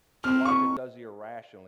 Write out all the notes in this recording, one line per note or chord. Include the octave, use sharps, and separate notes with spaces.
C4 F6
C#6